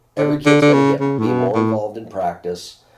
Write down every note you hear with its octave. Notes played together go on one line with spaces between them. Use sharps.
D3
D3
D3
C#3
C#3
A2
B2
A2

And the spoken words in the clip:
every kid's going to get be more involved in practice.